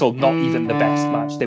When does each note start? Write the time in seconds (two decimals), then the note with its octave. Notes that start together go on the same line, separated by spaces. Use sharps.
0.18 E3
0.68 D3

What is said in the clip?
of all, not even the best match they